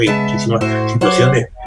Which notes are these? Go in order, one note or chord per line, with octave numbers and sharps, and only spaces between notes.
C#3 G#3 B3 E5 A5
A2 E4 F#4 C5
F#3 C5 C#5 F#5 D6